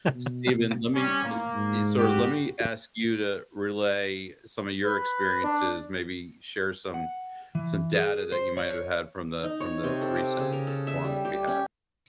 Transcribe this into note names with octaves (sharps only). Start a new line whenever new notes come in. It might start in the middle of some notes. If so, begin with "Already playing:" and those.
B2
G3 C#4
A2 A#3
G#2
G3 F#4 G4
B4
D4
F#5
E3
G#4
C5
C#5
D#4
C#5
C3
A4
D6
C#3
A#4
A4
E5
G3
G4
C#4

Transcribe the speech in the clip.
Stephen, let me sort of let me ask you to relay some of your experiences. Maybe share some some data that you might have had from the from the recent forum that we had.